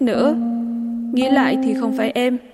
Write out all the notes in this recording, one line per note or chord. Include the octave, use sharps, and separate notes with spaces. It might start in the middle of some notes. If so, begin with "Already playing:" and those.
A#3
C4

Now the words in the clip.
nữa. Nghĩ lại thì không phải em,